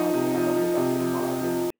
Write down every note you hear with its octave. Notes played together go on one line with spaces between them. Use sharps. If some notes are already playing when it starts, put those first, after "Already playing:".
Already playing: F3 D#4 D#5
C3
F3
F3
C3
F3
C3
F3